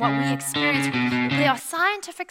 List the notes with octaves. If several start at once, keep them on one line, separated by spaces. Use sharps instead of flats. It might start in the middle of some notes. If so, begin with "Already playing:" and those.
Already playing: C#3
D3
C#3
B2
B2
C#3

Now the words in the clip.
what we experience, there are scientific